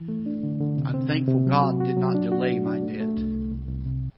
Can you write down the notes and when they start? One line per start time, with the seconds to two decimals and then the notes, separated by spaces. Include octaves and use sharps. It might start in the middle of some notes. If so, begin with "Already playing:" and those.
Already playing: E3
0.08 A3
0.26 D4
0.43 D3
0.60 D3
0.77 C3
0.94 C4
1.11 C3
1.28 C3
1.46 F#3
1.63 F#4
1.80 F#4
1.97 F#3
2.14 D4
2.32 F#4
2.49 B2
2.66 D4
2.82 A3
3.00 A3
3.17 C2
3.34 C2
3.52 C2
3.69 C2
3.86 C3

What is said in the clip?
I'm thankful God did not delay my debt.